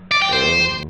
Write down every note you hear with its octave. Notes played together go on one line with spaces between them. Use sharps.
D5
G5
C5